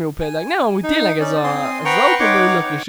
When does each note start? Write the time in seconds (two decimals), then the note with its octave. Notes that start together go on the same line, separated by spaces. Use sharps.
0.21 G#5
0.83 D#4
1.20 C#4 D5
1.44 C4 G#5 C6 D#6
1.85 B4 F#5 G5 A#5 C6 C#6
2.20 D#4 C#5 F#5 D6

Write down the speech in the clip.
jó példák. Nem, amúgy tényleg ez, a, ez az autóba ülök, és